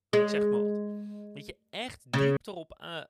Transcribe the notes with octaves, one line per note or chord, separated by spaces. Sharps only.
G#3
C#3